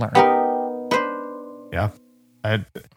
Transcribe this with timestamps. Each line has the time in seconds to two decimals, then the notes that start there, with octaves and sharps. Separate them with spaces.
0.15 B3 D#4 G4 A#4
0.91 D4 D#4 B4 C5